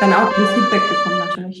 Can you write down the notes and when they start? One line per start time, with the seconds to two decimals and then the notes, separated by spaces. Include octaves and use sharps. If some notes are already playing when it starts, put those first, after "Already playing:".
Already playing: C5
0.33 D5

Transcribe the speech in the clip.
dann auch ein Feedback bekommt natürlich.